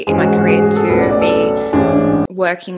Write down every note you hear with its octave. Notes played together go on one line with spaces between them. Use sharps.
G#2 E3 G#3 C#4 G#4
F#4
G#4
F#4
G#4
G#4
A4
B1 A2 F#3 C#4 B4
D5
D5
A4
A1 G#2 G#3 C#4 D4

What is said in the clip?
in my career to be working